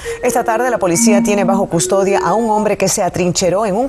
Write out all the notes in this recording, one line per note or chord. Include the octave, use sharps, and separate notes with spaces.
A#4
F4
A#3
F#4
A4
A5